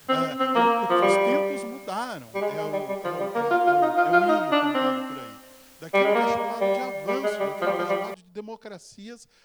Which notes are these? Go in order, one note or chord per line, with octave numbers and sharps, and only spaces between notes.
C4
C4
A#3
F3
G3
G3
G#3
G#3
G3
G3
F3
G3
A#3
F4
F4
D#4
F4
F4
D#4
D4
C4
G3
G#3
A#3
G3
G3
G#3
G3
F3
G3
F3
G3